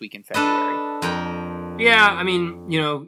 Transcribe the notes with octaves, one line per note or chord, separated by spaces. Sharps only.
D4 A4 B4 D#5
F2 A#4 G5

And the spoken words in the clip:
week in February. Yeah, I mean, you know,